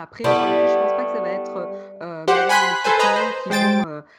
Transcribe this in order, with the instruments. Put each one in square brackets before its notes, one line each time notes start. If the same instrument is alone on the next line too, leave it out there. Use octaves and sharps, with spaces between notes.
[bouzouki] G3 A3 B3 E4
[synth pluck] G4 C5 F#5
G#5 B5 C6 F#6 B6
A4 B4 C5 G#5
B4 D#5 G#5 A#5 B5
C5
G#3 C5 G5 A6 D7